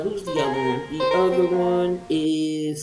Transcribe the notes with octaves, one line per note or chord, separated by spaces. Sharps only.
C5
A#4
G#4
A#4
C5
A#4
C4
A#3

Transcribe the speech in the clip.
who's the other one? The other one is